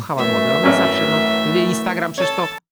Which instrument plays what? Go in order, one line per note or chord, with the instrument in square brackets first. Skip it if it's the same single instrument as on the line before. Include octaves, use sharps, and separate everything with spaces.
[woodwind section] F#2 E3 A3 [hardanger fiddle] E5
[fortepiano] G#1 C#4
[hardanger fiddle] A4 A5 [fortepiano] C#5